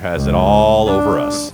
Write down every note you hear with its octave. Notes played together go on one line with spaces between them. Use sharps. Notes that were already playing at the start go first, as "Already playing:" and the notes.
C#2
D4